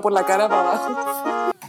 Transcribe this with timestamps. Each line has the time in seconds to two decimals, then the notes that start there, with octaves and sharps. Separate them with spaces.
0.12 C#4 G#4
0.49 C#4 F4 G#4 A#4
0.63 G#4
0.69 A#4
0.87 G#4
0.91 C#4
0.96 A#4
1.06 G#4 C#5
1.24 A#3 F4 G#4 A#4 D#5